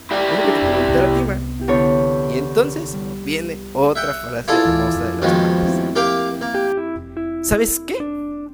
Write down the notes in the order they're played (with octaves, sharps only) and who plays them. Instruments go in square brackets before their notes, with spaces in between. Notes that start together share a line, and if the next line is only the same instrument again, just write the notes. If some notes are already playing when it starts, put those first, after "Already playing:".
[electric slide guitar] E4 G4 D5
[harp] E2 D3 C#5
[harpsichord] E5 F#5 G5
E4 F4 G#4 A4 D5
A#1 B2 D#3 F3 G#3
A#3 G4 A#4 F5 G5
A#3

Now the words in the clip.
Me dijo que te preguntara a ti, ma. Y entonces viene otra frase hermosa de las madres. ¿Sabes qué?